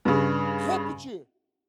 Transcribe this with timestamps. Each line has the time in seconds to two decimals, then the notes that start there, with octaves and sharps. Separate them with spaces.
0.05 G2 C#3